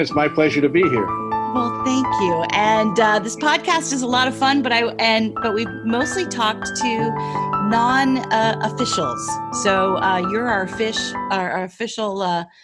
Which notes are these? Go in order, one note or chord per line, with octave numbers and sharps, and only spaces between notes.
E3 D6
A3
A2 E6
B5
D6
A3
A5
A2 D6
D6
A2
B5
A5
B5
E3 A5
B5
E3
D6
A3 E6
A3
E3
A2
A3
A3
A2
E6
G6
A2
G6
B3 G6
A6
G6
G3
B3 G6
A5
D3 A5
B5
G3 B5
E6
G3 G6
G6
G3
D3
A2 E6
E6
D6
A2
A5
B3 D6
E6
D6
A2
D6
B3 E6
G6
G3
G6
B3 A6
B5